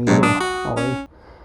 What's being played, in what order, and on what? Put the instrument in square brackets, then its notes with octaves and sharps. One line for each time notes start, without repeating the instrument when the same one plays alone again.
[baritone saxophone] G2 [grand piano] B2 F#3 G#3
[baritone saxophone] D4 [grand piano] D#6
[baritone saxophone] F#4
C#4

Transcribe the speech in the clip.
ito, okay,